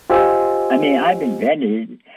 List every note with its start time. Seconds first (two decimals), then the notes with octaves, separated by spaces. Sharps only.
0.10 F4 G4 C5 D#5 G#5 E6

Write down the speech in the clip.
I mean, I've invented, it.